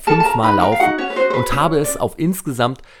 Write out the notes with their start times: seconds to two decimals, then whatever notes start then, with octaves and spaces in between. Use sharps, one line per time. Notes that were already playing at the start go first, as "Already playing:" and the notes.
0.07 A4 A#4 A5
0.20 A5
0.25 A#4 A#5
0.43 D#4 B4 B5
0.61 A#4 A#5
0.72 F5
0.80 D#4 F#4 F#5
0.98 C#4 C#5
1.10 B4
1.16 F#4 C5
1.30 C5
1.34 B4
1.52 C#4
1.84 D5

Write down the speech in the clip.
fünfmal laufen und habe es auf insgesamt